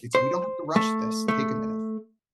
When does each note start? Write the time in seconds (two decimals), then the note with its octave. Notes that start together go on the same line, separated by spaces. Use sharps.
0.15 C5
0.76 A3
1.28 A3